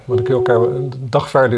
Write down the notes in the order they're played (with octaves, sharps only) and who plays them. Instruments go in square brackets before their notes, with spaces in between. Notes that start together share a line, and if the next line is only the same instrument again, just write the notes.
[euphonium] F#4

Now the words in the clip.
Maar dan kun je elkaar... Dagvaarden